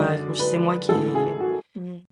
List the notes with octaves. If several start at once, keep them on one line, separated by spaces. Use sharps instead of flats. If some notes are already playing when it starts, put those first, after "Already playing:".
Already playing: F#2 D3 G#3 D5
B4
A1 A2 E3 G#3 A4
G#4
F#4